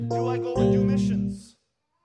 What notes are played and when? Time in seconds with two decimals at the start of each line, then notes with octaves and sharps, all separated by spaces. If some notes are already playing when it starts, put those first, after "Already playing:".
Already playing: A#2 A#3
0.10 F4 A#4
0.55 C2 A#2 G3 A#3 G4 C5